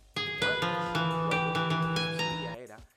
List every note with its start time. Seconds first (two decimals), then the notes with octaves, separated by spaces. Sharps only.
0.16 G#4
0.42 B4
0.62 F3
0.95 E3
1.31 G4
1.55 E3
1.70 E3
1.96 G#5
2.19 A#5